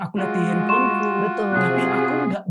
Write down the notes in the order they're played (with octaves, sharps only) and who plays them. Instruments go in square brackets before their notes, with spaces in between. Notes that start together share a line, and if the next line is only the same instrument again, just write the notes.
[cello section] G#3 [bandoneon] F4 F#4
[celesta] C6 C#6 E7
[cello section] C3 G#4 [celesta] F#6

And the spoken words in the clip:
aku lihat di handphoneku. Betul. Tapi aku nggak